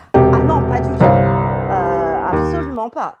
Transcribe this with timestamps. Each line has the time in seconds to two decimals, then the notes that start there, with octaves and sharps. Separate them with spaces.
0.14 E1 C3 G4
1.00 G1 C2 G3 C5 C#5 F5
2.33 D#2